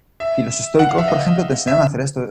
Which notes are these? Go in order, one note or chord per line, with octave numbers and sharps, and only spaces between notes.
E5
F#5
F5
E5
D#5
E5